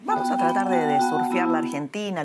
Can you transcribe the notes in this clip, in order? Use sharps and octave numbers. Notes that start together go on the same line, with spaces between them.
B3 F#4 G5
G5
B3 F#4 G5
A5
F#5
B3 F#4 G5
F#5
G5
B3 F#4 A5
B3 E4